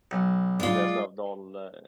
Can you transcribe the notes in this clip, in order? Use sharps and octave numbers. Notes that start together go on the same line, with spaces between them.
B1
G#3 F4 D5